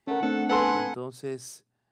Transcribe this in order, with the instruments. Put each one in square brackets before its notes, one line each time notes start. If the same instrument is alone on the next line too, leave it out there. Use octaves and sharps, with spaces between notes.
[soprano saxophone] A3 [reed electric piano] C#4 A#4 [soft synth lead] F#5
[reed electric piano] A3 C4 D4 [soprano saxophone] A4
[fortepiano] B3 A4 C6 [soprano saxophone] F#5 [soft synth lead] G#5